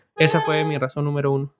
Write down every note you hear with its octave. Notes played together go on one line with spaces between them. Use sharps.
G#4
A4
G#4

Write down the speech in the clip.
Esa fue mi razón número uno.